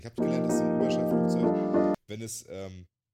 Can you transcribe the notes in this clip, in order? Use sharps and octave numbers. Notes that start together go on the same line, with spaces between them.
F3 A#3 D#4 G4
F3 A#3 D#4 G4
F3 A#3 D#4 G4
F3 A#3 D#4 G4
G3 D4 F4 A4 D#5
G3 D4 F4 A4 D#5